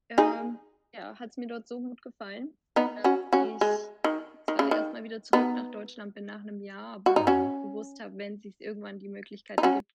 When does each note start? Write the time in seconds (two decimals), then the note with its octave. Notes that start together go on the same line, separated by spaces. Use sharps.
0.18 D#4 G#4
2.76 B3 D#4
3.04 C#4 F#4
3.33 C#4 F#4
3.61 G#3
4.04 D#3
4.48 D#3
4.59 C#3
4.71 D#3
5.33 B3 D#4
7.06 F#4
7.16 D#4
7.27 C#4 F#4
9.58 D#4
9.63 C#4 F#4